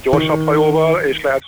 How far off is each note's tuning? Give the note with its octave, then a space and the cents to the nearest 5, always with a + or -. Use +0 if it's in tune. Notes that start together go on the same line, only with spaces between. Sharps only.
D#3 +20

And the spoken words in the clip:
gyorsabb hajóval, és lehet